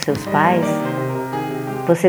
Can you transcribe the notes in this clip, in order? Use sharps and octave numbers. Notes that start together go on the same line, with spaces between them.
G#2
G3 D#5
A#3
D#3 D5
C3 C5
C3
A#4
C3
D#3 G#4
C3
G#3 G4